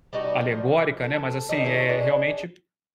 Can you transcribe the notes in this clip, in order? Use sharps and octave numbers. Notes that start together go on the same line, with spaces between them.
G3 D4 D#4 F#4
F3
A4
D#3 G3 D#5
G#3 A3 C#4 E4
D4 G#4 D#5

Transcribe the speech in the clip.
alegórica, né, mas assim, é realmente